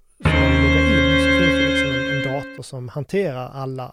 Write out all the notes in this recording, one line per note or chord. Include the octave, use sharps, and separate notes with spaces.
D#2 D#3 C#4 C5